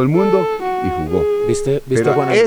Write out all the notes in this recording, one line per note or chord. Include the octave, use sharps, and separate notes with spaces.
A4
F#4
G#4
F#4